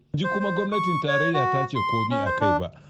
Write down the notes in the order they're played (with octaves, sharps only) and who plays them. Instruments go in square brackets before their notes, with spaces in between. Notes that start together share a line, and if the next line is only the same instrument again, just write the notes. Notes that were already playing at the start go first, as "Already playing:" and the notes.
[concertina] C5
C5
C#6
C#5
F#4
C6
C#4
C5
D4